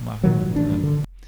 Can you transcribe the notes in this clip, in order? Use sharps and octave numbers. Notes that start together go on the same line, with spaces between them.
A#2 D#3 F#3
A1 D4
D3